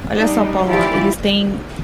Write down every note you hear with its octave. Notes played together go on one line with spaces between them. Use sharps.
G3 D4 D#4
E3 E4 F4 G4 D5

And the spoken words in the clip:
Olha só, Paulo, ó, eles têm